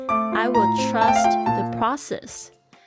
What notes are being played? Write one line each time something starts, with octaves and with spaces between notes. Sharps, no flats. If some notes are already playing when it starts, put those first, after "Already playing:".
Already playing: C4
A3 D6
F4
A2 A#5
C4
A3 A5
G5
F5
F4 G5
A#2 A5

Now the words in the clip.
I will trust the process，